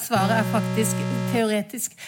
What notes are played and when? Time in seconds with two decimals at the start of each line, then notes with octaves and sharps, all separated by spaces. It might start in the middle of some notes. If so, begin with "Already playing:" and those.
0.16 B2 F#3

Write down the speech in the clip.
svaret er faktisk teoretisk.